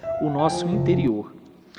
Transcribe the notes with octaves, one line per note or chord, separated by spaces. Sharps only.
E5
F5
F#5
G5
F3 G#5
F#1